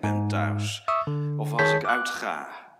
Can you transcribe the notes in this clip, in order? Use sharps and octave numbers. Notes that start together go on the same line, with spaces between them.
G#2
E5 C#6 D#6 E6
D3
D#3 G#4 C#5 A5 G6 B6
D6 F#6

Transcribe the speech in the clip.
ben thuis, of als ik uitga.